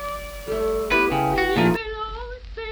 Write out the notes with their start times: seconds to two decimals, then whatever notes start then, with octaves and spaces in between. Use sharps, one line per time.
0.47 G3 A3 A4
0.92 B3 E4 G4 B4
1.12 C#3 G5
1.38 F#4
1.56 A#2 F3 A3 D#4 F4 C#6